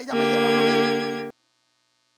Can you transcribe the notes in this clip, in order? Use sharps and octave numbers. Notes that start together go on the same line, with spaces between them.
D3 A#3 G4 G#6